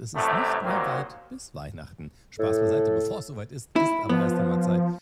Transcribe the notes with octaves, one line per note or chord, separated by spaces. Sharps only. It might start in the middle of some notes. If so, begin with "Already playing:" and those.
C2 F#2 C3 E3 A3
D#2 A#2 D#3 F#3 A#3 C4
A2 A4
E4
F3 B3